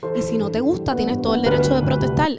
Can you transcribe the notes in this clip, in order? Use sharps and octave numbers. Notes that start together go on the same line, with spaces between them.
E3 A4 C5
E3
G2
E3
G3
B3
G2
B3
D2 B4
G3
D2
C3